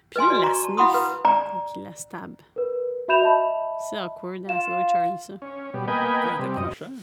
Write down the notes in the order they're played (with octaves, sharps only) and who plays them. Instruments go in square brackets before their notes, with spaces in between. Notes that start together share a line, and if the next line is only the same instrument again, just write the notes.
[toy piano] B4 D#5 G#5 C6
F#4 D5 D#5
A#5 C#6
A5
E4 F5 F#5 B5 C6 D#6
B4
D5 A#5
[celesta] A#4 B4
F#4 E5 B5 G6 E7 F7
D#5 E5 A5 B5
[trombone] F4 [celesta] F5 E7
[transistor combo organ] C#4
B2 G3
A#3 B3 B4 D#5 G5 G#5
C3 G3
F#2 D#5